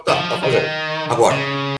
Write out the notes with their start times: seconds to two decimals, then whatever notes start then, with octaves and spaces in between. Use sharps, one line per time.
0.09 D#3
0.14 F3
0.43 D#3
1.31 C#3